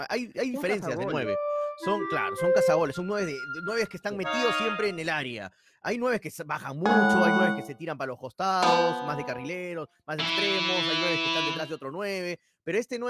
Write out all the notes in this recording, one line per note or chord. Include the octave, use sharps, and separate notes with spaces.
D5
E4
G4
C5
F6
D#4 C#5 D#5 F5
A2 G#3 G#4 F#5
F3 B3
E3 E4